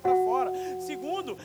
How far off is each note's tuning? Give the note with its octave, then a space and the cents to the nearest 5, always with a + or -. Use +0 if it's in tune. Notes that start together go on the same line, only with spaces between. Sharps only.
F#4 +0 F#5 +0